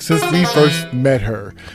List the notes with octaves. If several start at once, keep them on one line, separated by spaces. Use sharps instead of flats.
G#4
F4
C4
A#3
E3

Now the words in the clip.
since we first met her.